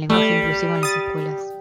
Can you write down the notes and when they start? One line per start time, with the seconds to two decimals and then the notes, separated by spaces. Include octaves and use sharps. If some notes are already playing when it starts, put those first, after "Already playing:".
0.10 G3 A3
0.83 D#6 A6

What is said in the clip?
lenguaje inclusivo en las escuelas.